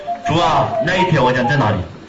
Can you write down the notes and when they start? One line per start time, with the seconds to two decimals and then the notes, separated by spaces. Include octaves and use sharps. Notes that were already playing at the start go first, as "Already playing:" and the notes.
0.07 F5
0.24 F5
0.41 F#5
0.53 F5
0.58 E5
0.71 F5
0.75 E5
0.98 A#5
1.21 A5
1.43 G#5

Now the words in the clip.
：“主啊，那一天我将在哪里？